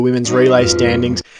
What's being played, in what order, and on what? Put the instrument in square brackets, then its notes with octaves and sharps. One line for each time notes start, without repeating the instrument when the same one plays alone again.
[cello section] F#3 D#4 F#4
[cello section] F2 G#2 F3 [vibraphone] F4 B4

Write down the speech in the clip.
women's relay standings